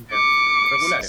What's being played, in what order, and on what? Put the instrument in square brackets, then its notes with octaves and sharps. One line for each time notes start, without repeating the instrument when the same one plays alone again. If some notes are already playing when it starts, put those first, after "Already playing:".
[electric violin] D6 C#7